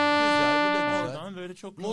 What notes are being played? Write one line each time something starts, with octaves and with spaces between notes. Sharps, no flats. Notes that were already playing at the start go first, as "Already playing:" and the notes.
Already playing: D4